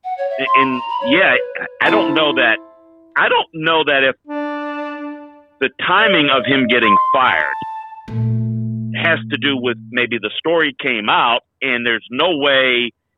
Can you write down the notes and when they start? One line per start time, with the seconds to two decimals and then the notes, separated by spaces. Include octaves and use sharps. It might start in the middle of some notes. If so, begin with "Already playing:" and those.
0.03 F#5
0.17 C#5
0.29 E5
0.45 C6
0.59 A#5
0.72 A#5
0.88 B5
1.00 C#5
1.16 C#5
1.32 B4
1.86 E4 C5 A5
4.27 D4
5.99 D5
6.36 D#5
6.82 C6
7.22 A5
8.08 A#2 A3